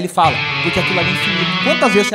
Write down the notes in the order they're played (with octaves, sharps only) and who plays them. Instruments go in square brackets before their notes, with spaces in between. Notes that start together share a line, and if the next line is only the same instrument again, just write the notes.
[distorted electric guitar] D3
C#3
D3
D3
E3
F#3
B3